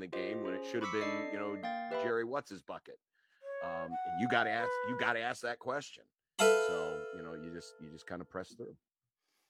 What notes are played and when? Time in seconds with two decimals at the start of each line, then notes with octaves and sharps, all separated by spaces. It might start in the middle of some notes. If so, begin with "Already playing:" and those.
0.13 F4 G4 C5 D#5
0.45 C#4 G#4 C5
0.81 B5 C#6 D6 E6 B6 C#7
1.01 D4 A4 D5 D#5 C7
1.63 A#3 F5 G5 A6
1.91 G4 B4 E5 G5 B5
3.42 C#5
3.90 F#5
4.58 B4
6.39 A4 B4 E5 F5 A5 B5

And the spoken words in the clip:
the game when it should have been you know jerry what's his bucket um and you got to ask you got to ask that question so you know you just you just kind of press through